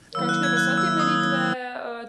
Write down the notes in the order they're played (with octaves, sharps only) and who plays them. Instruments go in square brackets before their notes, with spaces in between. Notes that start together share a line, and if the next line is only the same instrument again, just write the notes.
[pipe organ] D#3 F#3 A#3 E4 [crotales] E6
[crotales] F#6
G#6
F#6
E6
D#6
D#6
E6